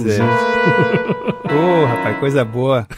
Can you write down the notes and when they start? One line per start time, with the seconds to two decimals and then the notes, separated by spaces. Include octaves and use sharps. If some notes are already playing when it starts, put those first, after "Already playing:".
0.20 A3 A#3 B4
1.46 F#2 D#3 E4 F4 B4 A#5